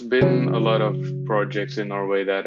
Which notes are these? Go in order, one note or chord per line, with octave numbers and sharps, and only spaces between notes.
C#3 E3 F#3 C#4